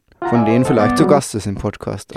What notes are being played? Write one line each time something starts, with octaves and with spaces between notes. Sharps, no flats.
F4 F#5 A#5
D5 E5 G#5
C5
A4 D#5 F#5
G2 B3 D5 F#5 D6 A6
F#3 G3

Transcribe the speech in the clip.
von denen vielleicht zu Gast ist im Podcast.